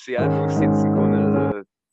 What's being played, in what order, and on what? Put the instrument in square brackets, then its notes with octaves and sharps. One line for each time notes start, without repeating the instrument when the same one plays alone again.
[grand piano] G#2 D#3 G#3 C#4
G#2 D#3 G#3 C#4
G#2 D#3 G#3 C#4
G#3 C#4